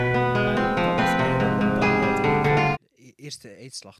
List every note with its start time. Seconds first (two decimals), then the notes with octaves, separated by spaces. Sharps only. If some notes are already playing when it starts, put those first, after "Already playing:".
Already playing: B2 B4
0.14 B3
0.35 G#3
0.57 C4
0.77 F3
0.98 C4 B4
1.19 C3
1.40 G#2
1.61 G#2
1.81 G3 G#4
2.02 G3
2.24 D3
2.44 D3
2.57 F4